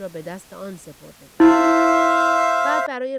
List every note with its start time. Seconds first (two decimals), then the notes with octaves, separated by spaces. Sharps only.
1.40 E4 C5 E5 F5